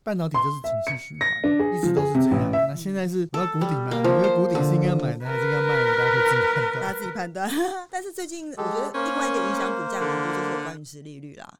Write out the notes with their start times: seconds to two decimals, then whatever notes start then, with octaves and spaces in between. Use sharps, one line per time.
0.34 C6
0.64 E5
0.87 C#7
1.21 A#6
1.44 D4
1.59 G#4
1.83 F3
1.97 G#4
2.15 C3
2.31 A1
2.53 E5
3.34 A4
3.61 G3
3.91 A#3
4.04 F3
4.24 C5
4.55 D3
5.25 A#4 B4
8.57 G#3 G4 A4
8.94 A#3 C#4 A#4 C5
10.01 D3